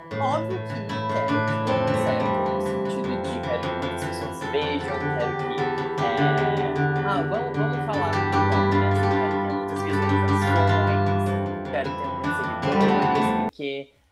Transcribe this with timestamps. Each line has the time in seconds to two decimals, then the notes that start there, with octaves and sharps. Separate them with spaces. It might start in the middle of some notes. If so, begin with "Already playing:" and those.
Already playing: E3
0.11 A2
0.31 E3
0.50 A2
0.69 E3
0.89 A2 E4
1.09 A2
1.28 A2 D4
1.47 E3
1.67 F2 C4
1.87 E3
1.94 A3
2.07 E3
2.20 G3
2.26 F2
2.46 E3
2.66 E3
2.85 E3
3.04 F2
3.24 F2
3.43 E3
3.63 F2
3.82 F2
4.02 E3
4.21 E3
4.41 F2 A4
4.61 F2
4.80 E2 A4
4.88 G4
4.94 A4
5.00 D3
5.19 E2 G4
5.39 E2
5.58 E2 A4
5.78 E2
5.98 E2 G4
6.17 D3
6.37 E2
6.57 E2
6.76 D3
6.96 E2
7.15 D3
7.34 E2
7.54 D3
7.73 E2
7.93 G2 A4
8.13 E3 G4
8.32 G2 G4
8.52 G2 E4
8.71 G2 F4
8.91 E3 A4
9.03 G4
9.11 G2 F4
9.31 G2
9.50 G2
9.69 G2
9.76 G4
9.90 G2 A4
10.02 G4
10.09 G2
10.28 G2 G4
10.42 F4
10.47 G2
10.56 E4
10.67 E3 F4
10.87 E3
11.06 E3
11.26 F2
11.46 F2
11.65 F2
11.84 E3 E4
12.04 F2
12.23 E3 D4
12.43 F2
12.62 E3 C4
12.72 G3
12.80 F2 A3
12.88 B3
13.02 E3
13.15 A3
13.22 F2